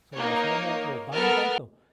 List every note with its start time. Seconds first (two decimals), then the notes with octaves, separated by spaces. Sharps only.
0.13 A#3 D#4 C#5
1.12 B3 A4 A#4 F#5 F6